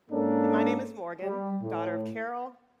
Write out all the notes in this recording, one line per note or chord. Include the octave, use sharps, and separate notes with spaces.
G#2 A#3 C#4 D4 A4 A#4
G3
A2